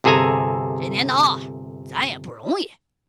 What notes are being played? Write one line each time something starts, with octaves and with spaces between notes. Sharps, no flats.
G1 C3 G#4 A4 G#5 A#5